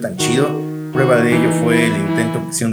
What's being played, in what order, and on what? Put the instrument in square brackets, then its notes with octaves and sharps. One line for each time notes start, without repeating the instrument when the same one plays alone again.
[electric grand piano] D#3 [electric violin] F#4
[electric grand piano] D#3 [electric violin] F#4
[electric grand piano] E3 [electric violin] D#4
[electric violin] E4
E4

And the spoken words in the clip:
tan chido. Prueba de ello fue el intento que hicieron